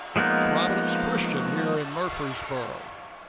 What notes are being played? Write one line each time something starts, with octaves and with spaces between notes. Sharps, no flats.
F3 G#3 A#3 B3 D#4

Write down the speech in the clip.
Providence Christian here in Murfreesboro.